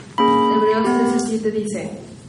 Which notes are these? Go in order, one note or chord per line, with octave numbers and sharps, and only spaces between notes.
A#3 C#4 G#4 B5
B3 G4